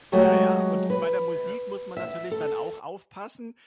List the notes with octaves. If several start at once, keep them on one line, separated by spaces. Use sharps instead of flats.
F#3 G#3 A3 F#4 G4
B4
E5
A4